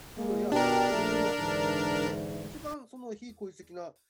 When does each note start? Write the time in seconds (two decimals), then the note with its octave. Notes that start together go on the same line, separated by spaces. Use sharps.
0.17 G#3 A#3
0.52 B2 D4 G4 A#4
0.91 A#1 A3
1.38 G#2 D3 E3